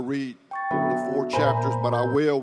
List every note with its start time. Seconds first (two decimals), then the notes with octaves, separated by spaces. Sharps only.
0.51 G5 C#6 A6
0.71 D3 F#3 B3 E5
1.33 A#2 C5 G#5 A#5 B5
1.92 A#4 G6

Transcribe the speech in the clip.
read the four chapters, but I will